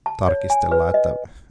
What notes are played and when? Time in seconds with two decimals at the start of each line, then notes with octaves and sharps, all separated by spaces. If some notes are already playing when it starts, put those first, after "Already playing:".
0.06 A5
0.28 C#5
0.50 G#5
0.72 B4
0.94 D#5